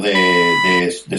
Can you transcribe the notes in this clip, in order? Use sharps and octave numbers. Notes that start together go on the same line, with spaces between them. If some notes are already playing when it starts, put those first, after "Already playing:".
B5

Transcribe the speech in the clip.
de,